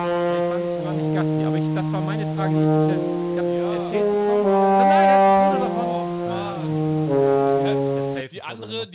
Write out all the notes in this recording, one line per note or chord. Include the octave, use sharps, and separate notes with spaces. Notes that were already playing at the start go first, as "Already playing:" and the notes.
Already playing: F3
D#3
D#3
F3
G#3
G3
F3
D#3
C#3
C#3